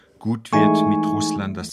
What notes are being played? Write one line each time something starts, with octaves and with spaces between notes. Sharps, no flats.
E3 G#3 A3 D#4 G#5 C#6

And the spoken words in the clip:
gut wird mit Russland, dass